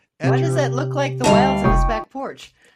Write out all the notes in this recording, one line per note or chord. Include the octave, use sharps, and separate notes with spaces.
C3 G4
D2 G3 D#4 D#5 F5 B5
F1 F4 G5 C#6 D#6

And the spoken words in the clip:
at Why your, does that look like the wilds of his back porch?